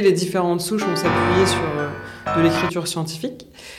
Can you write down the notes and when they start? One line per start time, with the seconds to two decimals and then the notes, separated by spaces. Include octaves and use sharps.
0.81 D4 G4
1.04 G1 A#2 B4
1.79 F#6
2.26 G1 D#5 F#5 E6
2.55 F#2 F#6 D#7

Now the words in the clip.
Les différentes souches, on s'appuyait sur euh, de l'écriture scientifique.